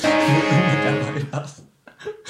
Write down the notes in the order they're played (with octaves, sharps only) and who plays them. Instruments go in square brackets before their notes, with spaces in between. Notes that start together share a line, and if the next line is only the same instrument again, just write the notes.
[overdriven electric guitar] G#2 [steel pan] D4 D#4 [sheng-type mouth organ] G#4 C#5 [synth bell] D#5 A#5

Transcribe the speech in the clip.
wo du mit dabei warst.